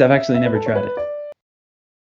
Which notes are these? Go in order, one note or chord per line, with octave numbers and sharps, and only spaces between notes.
E5
E5
B4
A4
C#5
B4
D5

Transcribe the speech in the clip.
I've actually never tried it.